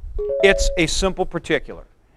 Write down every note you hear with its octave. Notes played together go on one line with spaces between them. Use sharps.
G#4
C#5
E5
C#5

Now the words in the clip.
it's a simple particular.